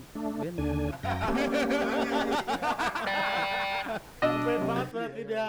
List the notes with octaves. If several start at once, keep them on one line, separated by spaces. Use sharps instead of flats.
A3 D4
D#2 D3 D4 G#5
F#2 G5 A#6
A#3 C#4 G4
D5 G5
B2 D4 D#5 E6
C3 F#3